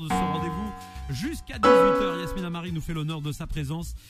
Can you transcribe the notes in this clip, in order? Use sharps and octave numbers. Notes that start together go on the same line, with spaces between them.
F#2
B3 C#4 B4 E6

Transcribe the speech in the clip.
de ce rendez-vous jusqu'à 18h. Yasmine Amari nous fait l'honneur de sa présence.